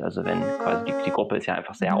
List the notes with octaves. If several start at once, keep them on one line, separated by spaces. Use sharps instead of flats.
G#4
C#4
A#3
C#4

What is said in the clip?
Also wenn quasi die, die Gruppe ist ja einfach sehr mhm.